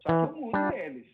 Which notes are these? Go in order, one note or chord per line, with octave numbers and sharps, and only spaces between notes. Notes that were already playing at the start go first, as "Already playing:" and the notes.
E3
G3 D4